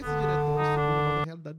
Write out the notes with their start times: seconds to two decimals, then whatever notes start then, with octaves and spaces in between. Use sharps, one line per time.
0.02 D3 B3
0.21 B3
0.58 D#4
0.77 D4